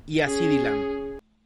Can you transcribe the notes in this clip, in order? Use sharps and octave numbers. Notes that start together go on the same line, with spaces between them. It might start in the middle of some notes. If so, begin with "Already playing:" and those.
C#4 G#4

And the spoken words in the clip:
y a CeeDee.